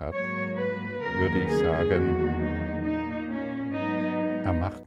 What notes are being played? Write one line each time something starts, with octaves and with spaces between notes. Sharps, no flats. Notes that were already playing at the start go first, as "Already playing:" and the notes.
G#2 F#3 A#3 C#5
B4
D#2 C#3 F#3 B3 A#4
G#4
E2 D#3 F#3 A#3 F#4
D#4
A#2 A#3 D#4
C#4
G#2 F#3 B3 D#4
D#4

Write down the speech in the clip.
hat, würde ich sagen, er macht